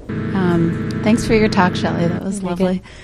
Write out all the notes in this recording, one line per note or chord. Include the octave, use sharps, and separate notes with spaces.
G2 B2 D#3 E3 G#3 A3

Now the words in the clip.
Um, thanks for your talk, Shelly. That was lovely.